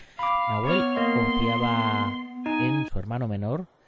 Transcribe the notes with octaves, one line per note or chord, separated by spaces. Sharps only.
F5 B5 D6
B3 C#5 F6
A#3 D#5 C6
D#4 G#5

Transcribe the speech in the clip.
Nahuel confiaba en su hermano menor,